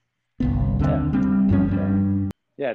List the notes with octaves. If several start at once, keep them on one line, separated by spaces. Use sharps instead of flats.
G1 C2 B3
D#2 D3 C4
G3 C4
F#1 G2 F3 C#4
G2 G3